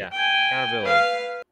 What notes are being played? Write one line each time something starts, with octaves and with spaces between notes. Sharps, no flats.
G5 G#5
B4 F5